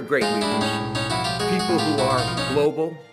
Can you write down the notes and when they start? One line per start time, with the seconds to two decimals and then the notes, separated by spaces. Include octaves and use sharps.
0.22 G#3 D#4 F4
0.41 D4 E4
0.51 A2
0.61 C#4 D#4
0.81 B1
0.95 C#4 D#4
1.10 F3 E4 F#4
1.24 F4 G4
1.40 G#3 F#4 G#4
1.59 F#4 G#4
1.69 A2
1.78 F4 G4
1.98 B1 E4 F#4
2.10 F#4
2.18 D#4 F4
2.28 F3
2.37 C#4 D#4